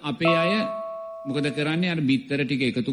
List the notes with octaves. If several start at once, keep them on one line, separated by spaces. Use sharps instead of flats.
E5 C#6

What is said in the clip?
අපේ අය මොකද කරන්නේ අර බිත්තර ටික එකතු